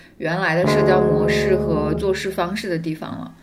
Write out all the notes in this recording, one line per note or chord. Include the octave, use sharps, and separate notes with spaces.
D2 G#3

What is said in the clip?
原来的社交模式和做事方式的地方了。